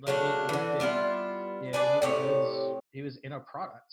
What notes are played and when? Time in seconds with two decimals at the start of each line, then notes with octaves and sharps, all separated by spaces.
0.07 C#3 F#3 A3 D4
0.49 D3 E3
0.80 G3 B3 E4 F4
1.73 D4 G#4 B4 D5
2.02 A2 C3 G4 C#5